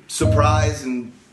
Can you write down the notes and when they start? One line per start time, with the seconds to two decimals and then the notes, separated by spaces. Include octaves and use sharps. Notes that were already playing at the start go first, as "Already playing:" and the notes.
0.21 E2 G#2 D#5